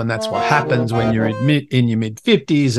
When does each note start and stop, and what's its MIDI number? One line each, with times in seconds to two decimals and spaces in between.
0.15 0.30 57
0.33 0.61 58
0.33 0.61 65
0.33 0.61 66
0.33 0.61 76
0.33 0.61 77
0.33 0.61 82
0.62 0.82 48
0.62 0.82 51
0.93 1.10 38
0.93 1.10 45
0.93 1.10 48
0.93 1.10 75
0.93 1.10 77
0.93 1.10 79
1.17 1.27 50
1.17 1.27 51
1.17 1.27 54
1.31 1.50 72